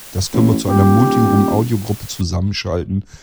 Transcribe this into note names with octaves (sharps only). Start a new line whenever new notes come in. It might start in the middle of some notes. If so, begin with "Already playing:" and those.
A1
D#1 G4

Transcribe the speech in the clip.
Das können wir zu einer Multiroom-Audiogruppe zusammenschalten